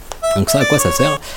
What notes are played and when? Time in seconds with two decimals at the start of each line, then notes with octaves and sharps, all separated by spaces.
0.23 E5
0.48 E5
0.60 D5
0.79 C#5
0.98 C#5